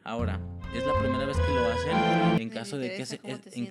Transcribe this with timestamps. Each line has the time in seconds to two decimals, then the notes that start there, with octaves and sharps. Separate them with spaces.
0.19 F2
0.64 C4 C5
0.94 G2 A3
1.34 E2 C#3 B4 G#6
1.88 E3 F3 A3 D4 F4 G5